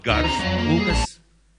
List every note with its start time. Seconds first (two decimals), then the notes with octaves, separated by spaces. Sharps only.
0.10 D2 D#4 D#5
0.24 C4 A#5
0.39 F2 F#3
0.58 A#3
0.79 G3 G#4
0.90 A#1 F2 A5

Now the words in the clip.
garus, Lūkas?